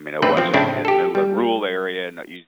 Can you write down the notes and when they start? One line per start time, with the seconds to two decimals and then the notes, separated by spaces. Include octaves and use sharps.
0.22 D3 A3 C4 B4
0.37 F3 C4
0.54 A2 C#3 C4 D4 E4
0.85 G4 A4
1.15 G3